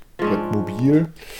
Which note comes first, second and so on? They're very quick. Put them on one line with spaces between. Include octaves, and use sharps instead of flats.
F3 G#2 C#4 D4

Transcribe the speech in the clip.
Batmobil.